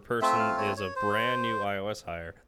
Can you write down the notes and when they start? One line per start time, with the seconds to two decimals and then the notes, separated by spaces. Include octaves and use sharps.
0.21 A3 C4 F4 E5
0.39 F5
0.58 C#5
0.77 C#5
0.96 C5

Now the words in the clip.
person is a brand new iOS hire,